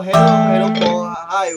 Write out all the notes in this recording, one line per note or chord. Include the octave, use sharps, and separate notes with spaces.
E3 A3 E5 G5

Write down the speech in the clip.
hello, hello po. Hi,